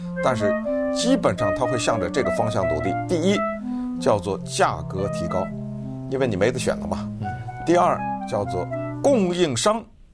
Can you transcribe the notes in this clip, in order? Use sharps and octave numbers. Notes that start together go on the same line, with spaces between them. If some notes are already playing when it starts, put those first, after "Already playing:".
Already playing: F3
C5
A3
D#5
C4 D5
F3
D4 D#5
D#5
F#3
C#5
B3 D5
E5
D#5
A#2
E5
E5
D4 F5
G#3
E5
B3
F3
C3
E3
D5
G#3 D#5
E5
C3
C4
E3
G#3
A2
B2 F#5
F#5
G3
G5
C4 G#5
G5
B2
F5
D4 E5
G3